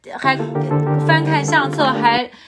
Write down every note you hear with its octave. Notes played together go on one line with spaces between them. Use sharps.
D3 E4 G4
A#3 F4 A4
D3 G4 A#4
D3 A4 C5
D3 G4 A#4
D3
G3
G3
D4 F4 A4
G4
D3 F4
A3 F4 A4
D4 G4 A#4